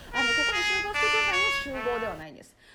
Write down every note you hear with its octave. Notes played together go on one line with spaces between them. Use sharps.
A#4
G#4
D4
C#5
A3